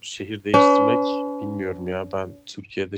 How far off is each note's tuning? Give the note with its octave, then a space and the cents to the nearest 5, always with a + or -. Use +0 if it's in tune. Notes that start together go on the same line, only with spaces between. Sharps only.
C#4 +45 B4 +35